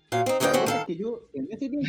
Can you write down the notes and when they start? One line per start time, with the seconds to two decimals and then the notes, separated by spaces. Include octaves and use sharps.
0.12 A#2 F#3 F5
0.26 C4 D#4
0.40 D#2 E3 F3 G#3 D#4 G5
0.53 C4 C#4 F#4 G4
0.66 D#3 A4 F5